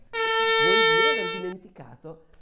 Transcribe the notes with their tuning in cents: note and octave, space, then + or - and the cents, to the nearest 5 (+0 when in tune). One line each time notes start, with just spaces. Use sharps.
A4 +35